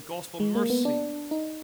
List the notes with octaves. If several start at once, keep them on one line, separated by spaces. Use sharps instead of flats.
G#3
A#3
B3
D4
D#4